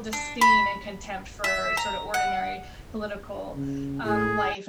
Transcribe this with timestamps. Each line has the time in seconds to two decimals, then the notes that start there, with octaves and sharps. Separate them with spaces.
0.13 D4
0.41 B5
1.44 E5
1.77 A#5
2.14 F#5
3.55 C#3
4.04 A2 G#4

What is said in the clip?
disdain and contempt for sort of ordinary political um, life.